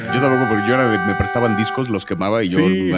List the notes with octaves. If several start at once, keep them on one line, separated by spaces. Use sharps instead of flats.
G4 F#5